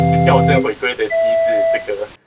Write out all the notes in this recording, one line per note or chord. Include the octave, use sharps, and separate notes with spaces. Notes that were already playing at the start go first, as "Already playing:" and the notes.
Already playing: F2 C3 E3 F5
E5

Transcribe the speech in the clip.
校正回归的机制这个